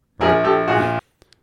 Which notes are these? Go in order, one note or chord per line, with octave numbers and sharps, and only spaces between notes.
A#1 G#4 A#4
A#1 G4 A4
A#2 F#4 G#4